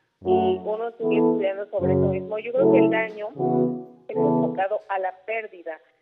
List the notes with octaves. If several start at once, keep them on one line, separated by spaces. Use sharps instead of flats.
F#2 F#3 A3 F#4
E3 B3 E4 A4
F#2 C#3 F#3
C#3 F#3 A3 E4 A4
C#3 E3 B3 F#4
C#3 E3 B3 A4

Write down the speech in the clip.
y uno sigue estudiando sobre eso mismo, yo creo que el daño es enfocado a la pérdida,